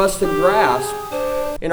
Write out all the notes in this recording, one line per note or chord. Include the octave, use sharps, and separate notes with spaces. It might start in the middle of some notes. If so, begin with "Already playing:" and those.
G4
G#4
D4 C5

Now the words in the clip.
us to grasp in